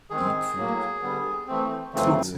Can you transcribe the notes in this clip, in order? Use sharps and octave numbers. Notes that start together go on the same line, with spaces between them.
D#3 G#3 C4 G#4
A2 F#3 A#3
D3 G3 B3
E3 A3 C4
C#3 E3 A3 C4